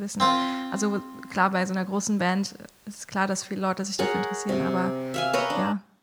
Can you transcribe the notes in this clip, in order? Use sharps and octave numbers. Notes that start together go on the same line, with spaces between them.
C4 F4 C5
G#4 A#4 C#5 F#5
C3
E5 F5 G#5
B4 C#5 D#5 A#5
D4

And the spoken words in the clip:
wissen. Also klar, bei so einer großen Band ist klar, dass viele Leute sich dafür interessieren, aber ja,